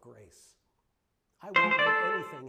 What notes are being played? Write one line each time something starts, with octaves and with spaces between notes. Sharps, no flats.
C5
G#3
C5
D5
A4